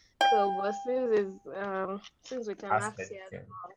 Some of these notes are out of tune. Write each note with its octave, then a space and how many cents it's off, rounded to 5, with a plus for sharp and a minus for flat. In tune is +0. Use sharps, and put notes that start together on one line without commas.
G5 +25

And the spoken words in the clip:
So, but since is um since we can ask, here as well.